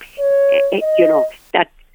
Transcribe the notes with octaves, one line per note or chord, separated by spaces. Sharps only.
C#5
D#5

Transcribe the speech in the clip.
it, you know that